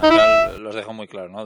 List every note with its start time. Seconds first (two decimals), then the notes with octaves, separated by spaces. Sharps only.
0.03 D#4
0.10 E4
0.18 E5